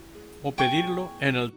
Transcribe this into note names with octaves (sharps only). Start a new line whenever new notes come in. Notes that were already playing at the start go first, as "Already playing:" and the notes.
G5 G#5 C#6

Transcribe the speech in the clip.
o pedirlo en el